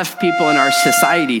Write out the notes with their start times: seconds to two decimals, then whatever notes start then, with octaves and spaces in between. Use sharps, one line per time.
0.20 F5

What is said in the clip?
of people in our society